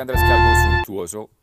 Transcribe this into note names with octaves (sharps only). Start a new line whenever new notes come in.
D#1 B2 F4 A5